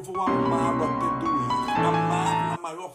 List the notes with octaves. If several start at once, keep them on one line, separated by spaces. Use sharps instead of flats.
C#6
C2 B2 G3 A#3 C#4 C6
B5
C6
C6
C#6
C#6
B5
G#5
A2 E3 A3 D4 A5
G#5
A5
A#5
A5